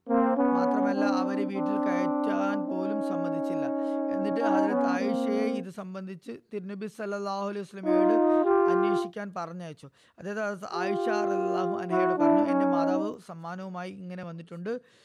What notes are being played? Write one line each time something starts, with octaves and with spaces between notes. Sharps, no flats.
A#3 C4
B3 C#4
C4 D4
C4 D4
C#4 D#4
C#4 D#4
B3 C#4
A#3 C4
D#4 F4
F4 G4
F4 G4
E4 F#4
D4 E4
C#4 D#4